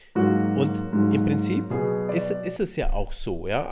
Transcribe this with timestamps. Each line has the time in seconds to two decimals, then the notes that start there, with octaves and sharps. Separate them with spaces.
0.15 G#2 F#3 A#3 F#4
0.93 G#2 F#3 A#3
1.70 B2 F#3 B3 G#4
2.09 D5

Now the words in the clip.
Und im Prinzip ist, ist es ja auch so, ja.